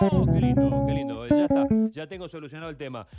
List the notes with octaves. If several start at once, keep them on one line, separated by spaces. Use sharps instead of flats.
G3
C#2 B2 F#3
E3
B3
C#4
C#4
D4
C#4
A3